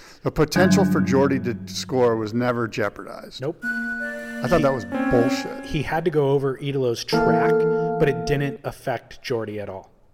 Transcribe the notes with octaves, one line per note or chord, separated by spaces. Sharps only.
G2 D3 F#3 G3 D4 G#6
A#3 F#6
D5
C4 C#4 C#5
E3 A#3 A4 F5